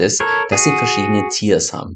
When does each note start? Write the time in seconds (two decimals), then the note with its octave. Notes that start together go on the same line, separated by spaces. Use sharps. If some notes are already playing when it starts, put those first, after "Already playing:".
0.20 A4 A#4 C#5
0.52 F#4 G#4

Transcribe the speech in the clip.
ist, dass sie verschiedene Tiers haben.